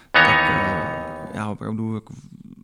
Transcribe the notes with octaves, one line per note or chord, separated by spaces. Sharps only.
D#2 E3 B3 D#4 C#5 A#5